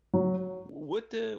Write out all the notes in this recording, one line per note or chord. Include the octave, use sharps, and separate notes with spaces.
F#3